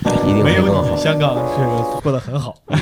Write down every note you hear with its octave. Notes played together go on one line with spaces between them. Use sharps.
B2 D4 A#4
F4 G#4 B4 C#5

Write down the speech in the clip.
一定会没有更好。香港这个过得很好。